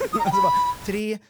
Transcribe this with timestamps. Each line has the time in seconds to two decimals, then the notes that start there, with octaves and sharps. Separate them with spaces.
0.13 D#6
0.19 A#5
0.26 G5
0.32 B5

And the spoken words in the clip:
så bara, tre,